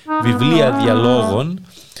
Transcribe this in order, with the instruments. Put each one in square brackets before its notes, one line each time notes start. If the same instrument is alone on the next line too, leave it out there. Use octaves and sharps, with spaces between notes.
[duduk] D#4
B3
B3
A3
C#4
B3
B3
A3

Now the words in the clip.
βιβλία διαλόγων